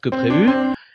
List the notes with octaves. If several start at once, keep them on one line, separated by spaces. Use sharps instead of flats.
C4
D4
C4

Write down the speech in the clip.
que prévu.